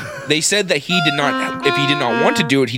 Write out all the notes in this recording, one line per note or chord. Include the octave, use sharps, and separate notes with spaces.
F5
C4
F4
A#3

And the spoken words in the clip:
They said that he did not, if he did not want to do it, he